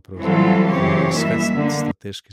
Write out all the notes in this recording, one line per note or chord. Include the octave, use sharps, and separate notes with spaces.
E3 F#3 G3 C4 F4 A4
F#2 C#3 E3 C4 G4 C#5
D#3 E3 G3 A#3 E5
D3 A#3